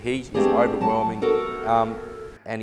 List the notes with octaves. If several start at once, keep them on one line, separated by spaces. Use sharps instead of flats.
A3 B3 C4 D4 G4 G#4
F#3 A5
B3 F#4 A4 A#4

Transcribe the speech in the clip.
heat is overwhelming um, and